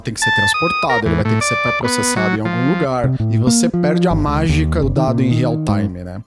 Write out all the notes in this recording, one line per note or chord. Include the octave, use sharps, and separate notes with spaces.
A5
D#6
A#4
E2
A2
D5
B3
F#3
F3
C3
A2
A#3
F3
G1
C#2
D#2
G1
D#3
A#2
D#3
G#2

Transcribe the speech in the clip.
tem que ser transportado, ele vai ter que ser pré-processado em algum lugar, e você perde a mágica do dado em real time, né?